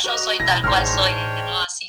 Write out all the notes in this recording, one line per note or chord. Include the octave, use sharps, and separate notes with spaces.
F#4 A#4 D#5 A#5 F#6
D1 B2 E4 A4 A#6
A1 G#2 D4 C#5 G5 C6 F6